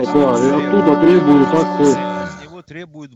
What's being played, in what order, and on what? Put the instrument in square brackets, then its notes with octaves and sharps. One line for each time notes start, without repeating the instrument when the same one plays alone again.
[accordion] F#3 D4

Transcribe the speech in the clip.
А да, и оттуда требуют акты. С него требуют